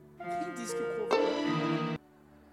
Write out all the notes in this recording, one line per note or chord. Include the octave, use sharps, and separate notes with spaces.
F3 F5
A#4
D4 E4 A4 C5 B5
D#3 E3 A#3 E4 D#6